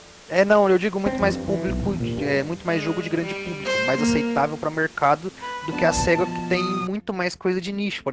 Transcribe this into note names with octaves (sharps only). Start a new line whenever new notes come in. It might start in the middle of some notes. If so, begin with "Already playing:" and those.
C4
F2
G2
E3
B1
E1
A#2
G2
G#3
G3
C5
A#3
B4
F3 B3 D4 A5
B2 F3
D#6